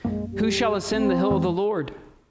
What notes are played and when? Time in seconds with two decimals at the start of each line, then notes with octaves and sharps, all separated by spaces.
0.05 A#1 F#2 G#3 A#3
0.32 G3
0.92 C2 C4
1.30 F2 E3 G#3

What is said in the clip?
Who shall ascend the hill of the Lord?